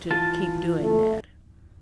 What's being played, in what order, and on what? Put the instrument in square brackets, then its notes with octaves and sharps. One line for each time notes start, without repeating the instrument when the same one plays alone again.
[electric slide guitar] E3 F4 A5
[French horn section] A3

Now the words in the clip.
to keep doing that